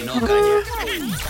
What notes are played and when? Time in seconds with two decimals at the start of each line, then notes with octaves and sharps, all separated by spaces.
0.13 B3
0.21 A#3
0.28 G#4